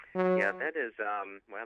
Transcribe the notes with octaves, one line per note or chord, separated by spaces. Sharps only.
F#3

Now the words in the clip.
Yeah, that is um, well.